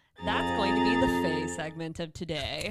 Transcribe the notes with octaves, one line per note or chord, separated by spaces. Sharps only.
F2 G#4 A#5 A6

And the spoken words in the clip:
That's going to be the Fae segment of today.